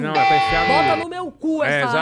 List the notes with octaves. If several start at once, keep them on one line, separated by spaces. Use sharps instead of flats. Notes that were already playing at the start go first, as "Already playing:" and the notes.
A4 G5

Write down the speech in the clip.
Não, é pra enfiar no... Bota no meu cu É, essa água.